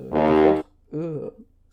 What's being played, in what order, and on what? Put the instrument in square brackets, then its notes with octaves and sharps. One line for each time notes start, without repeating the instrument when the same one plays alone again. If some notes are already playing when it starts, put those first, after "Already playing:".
[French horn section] D#2